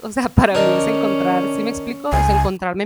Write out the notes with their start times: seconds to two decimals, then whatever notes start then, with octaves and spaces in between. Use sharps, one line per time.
0.55 D#3 C#4 D4 A#4
2.13 C#2 G#5